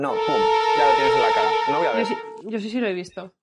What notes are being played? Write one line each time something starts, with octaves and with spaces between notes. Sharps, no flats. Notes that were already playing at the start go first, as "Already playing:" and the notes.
A4 A#4